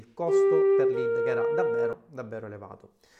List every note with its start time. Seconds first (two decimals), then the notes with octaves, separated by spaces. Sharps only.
0.27 G4
0.93 A#4